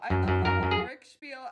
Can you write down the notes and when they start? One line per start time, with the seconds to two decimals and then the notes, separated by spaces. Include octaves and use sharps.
0.10 F#2
0.28 F#2
0.45 F#2 A#4
0.63 F#2
0.71 G#4